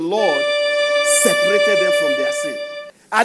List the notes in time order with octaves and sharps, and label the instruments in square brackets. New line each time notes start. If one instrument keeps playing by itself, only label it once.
[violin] D5 D6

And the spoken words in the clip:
Lord, separated them from their sin. I